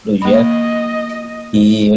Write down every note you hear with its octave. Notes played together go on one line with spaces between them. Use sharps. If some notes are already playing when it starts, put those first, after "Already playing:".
A#3 D#5 B5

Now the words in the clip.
projeto. E eu